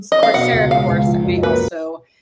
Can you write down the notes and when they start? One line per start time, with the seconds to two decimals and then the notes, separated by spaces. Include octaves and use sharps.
0.12 D#5
0.23 F5
0.34 B2 F#5
0.52 C#2
0.70 G#3 F5
0.88 C#2
1.07 F3
1.25 F#2
1.43 A#3 B4